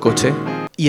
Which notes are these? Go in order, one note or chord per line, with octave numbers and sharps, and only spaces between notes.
A#2 D#3 G#3 C#4 F#4
F3 C4 D#4 G#4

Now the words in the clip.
coche y